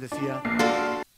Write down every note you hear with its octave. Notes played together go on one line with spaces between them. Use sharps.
D4
A#1 A#2 C7
D4 F#4 A4 F5 C6